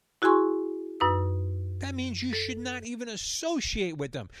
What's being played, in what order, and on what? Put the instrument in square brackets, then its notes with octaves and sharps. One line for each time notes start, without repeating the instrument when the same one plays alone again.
[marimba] E4 F#4 G#4 G#5 C6 C#6
F#2 D#4 B4 E6
A4